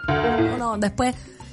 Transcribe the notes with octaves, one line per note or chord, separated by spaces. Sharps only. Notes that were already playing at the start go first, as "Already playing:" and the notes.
Already playing: F6
D2
A#3
A2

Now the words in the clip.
O no, después...